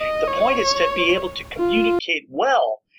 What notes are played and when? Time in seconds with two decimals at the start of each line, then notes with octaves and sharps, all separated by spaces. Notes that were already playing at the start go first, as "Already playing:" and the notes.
Already playing: D#5
0.28 C#5
1.57 F4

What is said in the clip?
The point is to be able to communicate well